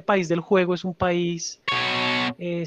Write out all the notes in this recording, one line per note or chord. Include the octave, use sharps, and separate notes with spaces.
B2 C#5